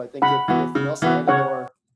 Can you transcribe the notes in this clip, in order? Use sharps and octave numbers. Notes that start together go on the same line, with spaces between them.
C#3 F#5 B5
E3 B3 F#4
C#3
E3 B3 F#4
C#3 C#5 F#5